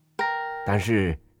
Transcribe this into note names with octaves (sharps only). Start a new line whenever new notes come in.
A#4 G5 A#6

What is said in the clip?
但是，